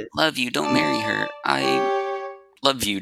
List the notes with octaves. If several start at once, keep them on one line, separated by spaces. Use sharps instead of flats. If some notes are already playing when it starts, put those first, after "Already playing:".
D5 A5
G4 C#5